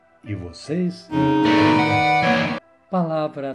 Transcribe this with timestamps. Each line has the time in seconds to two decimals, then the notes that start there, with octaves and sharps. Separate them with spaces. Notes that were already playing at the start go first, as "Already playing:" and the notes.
1.10 F2 C#3 D#4
1.45 A#2 D#3 A3 B4 D5
1.79 F#5
2.23 E3 A#3 C#5